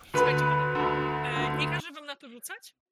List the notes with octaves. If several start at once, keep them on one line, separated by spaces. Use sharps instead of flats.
D2 D3 B4
D2 D3
D2 D3